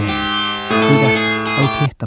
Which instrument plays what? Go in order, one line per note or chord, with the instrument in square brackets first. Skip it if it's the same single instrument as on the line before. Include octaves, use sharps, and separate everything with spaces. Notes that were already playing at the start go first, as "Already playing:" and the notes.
Already playing: [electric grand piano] G#2
[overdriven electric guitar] G4
[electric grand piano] A2 [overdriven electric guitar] G#4
[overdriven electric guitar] A4
A4
A4
G#4
G#4
G4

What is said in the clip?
henne, slik at også Peter